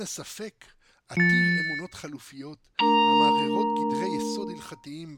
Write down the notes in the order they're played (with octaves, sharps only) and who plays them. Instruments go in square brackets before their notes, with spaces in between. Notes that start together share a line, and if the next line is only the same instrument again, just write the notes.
[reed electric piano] F3 [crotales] A6 C#7
[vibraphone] A3 D4 A#4 [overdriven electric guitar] A#5